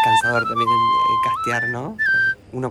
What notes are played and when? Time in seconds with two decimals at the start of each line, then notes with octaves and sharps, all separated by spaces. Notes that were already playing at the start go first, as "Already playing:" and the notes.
Already playing: A5
0.22 G6
0.34 F6
0.44 E6
0.55 D6
0.66 C6
1.36 E6
1.53 A6
1.99 A6
2.06 G6